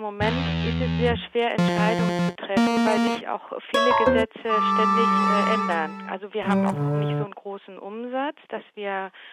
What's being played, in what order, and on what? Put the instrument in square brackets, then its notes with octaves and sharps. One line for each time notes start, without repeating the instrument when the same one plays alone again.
[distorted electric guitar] E2
[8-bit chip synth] F3
A#3
[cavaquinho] C#5 E5
[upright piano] A5 A#5 C6
[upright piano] E2 [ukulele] C5
[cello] G3 A4 [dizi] D6
[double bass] G3
D3